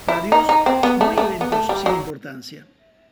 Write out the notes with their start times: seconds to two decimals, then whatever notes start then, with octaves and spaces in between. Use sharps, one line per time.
0.08 E4
0.32 D#4
0.49 D#4
0.66 C4
0.83 B3
1.01 A3
1.18 A3
1.41 B3
1.52 A3
1.69 G3
1.86 F#3